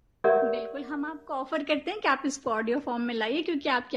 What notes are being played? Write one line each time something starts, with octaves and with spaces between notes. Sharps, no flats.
G4 A#4 C#5 D5 E5 F#5